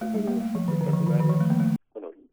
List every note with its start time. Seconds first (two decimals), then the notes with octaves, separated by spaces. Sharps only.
0.01 A3
0.14 G3
0.27 A#3
0.41 A3
0.55 F3
0.68 D#3
0.81 D3
0.93 F3
1.07 D#3
1.20 D#3
1.29 F3
1.40 A3
1.50 A#3
1.60 A3